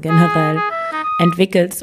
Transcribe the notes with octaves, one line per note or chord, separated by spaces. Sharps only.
G#4
G#4
E5
D#4
D#6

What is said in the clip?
generell entwickelst.